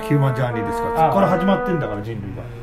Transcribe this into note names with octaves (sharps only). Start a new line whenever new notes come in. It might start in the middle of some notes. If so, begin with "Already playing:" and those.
Already playing: A3
A#3
B3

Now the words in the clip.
ヒューマンジャーニーですか？そこから始まってんだから人類が